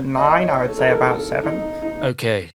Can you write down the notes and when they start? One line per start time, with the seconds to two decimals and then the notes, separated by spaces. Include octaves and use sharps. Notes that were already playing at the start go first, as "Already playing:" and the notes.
0.17 D#5
0.43 C#5
0.68 A4
0.79 A#4
0.91 A4
1.07 A4
1.43 D#4
1.82 D#4